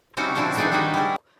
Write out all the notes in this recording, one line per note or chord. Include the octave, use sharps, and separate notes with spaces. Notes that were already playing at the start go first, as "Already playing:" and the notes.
G3 C4 C#4 D#4 E4 F#4
A#2 F3 C4 D4 E4 F#4
A3 D4 D#4 G#4
G3 D#4 F#4 G#4 B4 D#5
G3 C#4 E4 G#4